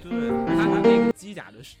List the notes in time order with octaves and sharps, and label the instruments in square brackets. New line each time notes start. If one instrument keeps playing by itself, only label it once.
[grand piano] A#3
C3
E3
G3
[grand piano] A#3 [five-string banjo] A#4